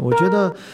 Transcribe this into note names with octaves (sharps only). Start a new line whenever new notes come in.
A#4